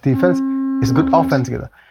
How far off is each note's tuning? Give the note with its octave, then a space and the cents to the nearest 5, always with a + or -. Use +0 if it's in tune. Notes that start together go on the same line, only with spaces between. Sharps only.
C4 +40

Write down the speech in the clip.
defense is good offense gitu